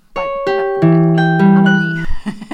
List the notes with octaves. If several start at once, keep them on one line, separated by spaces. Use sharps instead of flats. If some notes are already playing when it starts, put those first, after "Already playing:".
C#5
G4
E3
G5
G3
F#6